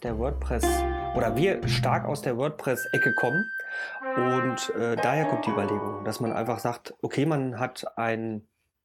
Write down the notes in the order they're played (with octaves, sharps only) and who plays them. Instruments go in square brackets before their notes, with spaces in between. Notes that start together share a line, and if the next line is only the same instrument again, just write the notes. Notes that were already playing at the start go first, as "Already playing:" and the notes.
[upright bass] C2
[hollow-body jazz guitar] F4 G4
[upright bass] A#3 B3
B2 G#3
[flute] G6
[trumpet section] C4
[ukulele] C5 D#5 G#5
D4 D#4 C#5 E5
D4 F#4 G#4 B5
G5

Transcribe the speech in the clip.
der WordPress oder wir stark aus der WordPress-Ecke kommen. Und äh, daher kommt die Überlegung, dass man einfach sagt, okay, man hat ein,